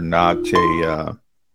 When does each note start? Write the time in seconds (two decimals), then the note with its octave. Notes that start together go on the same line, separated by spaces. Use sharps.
0.20 D#4 F4
0.55 C6